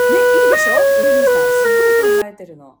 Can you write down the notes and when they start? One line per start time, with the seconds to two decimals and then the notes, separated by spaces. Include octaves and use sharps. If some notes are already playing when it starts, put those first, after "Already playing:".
Already playing: B4
0.53 D#5
0.78 C#5
1.03 C#5
1.22 C#5
1.27 B4
1.65 A#4
2.03 G#4